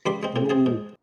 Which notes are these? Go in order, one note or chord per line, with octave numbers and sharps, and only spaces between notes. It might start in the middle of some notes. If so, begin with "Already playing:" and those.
C#2 G3 B5 C6 D6
G#3 C4
A2 C4
C4 G#4 A5
G#2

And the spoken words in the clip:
no,